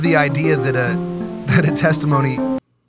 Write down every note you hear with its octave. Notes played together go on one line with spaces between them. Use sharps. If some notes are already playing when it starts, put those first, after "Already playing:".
C#4
D#3
G4
F4
F4
F3
A3
G3
D4
D#3
A4
C4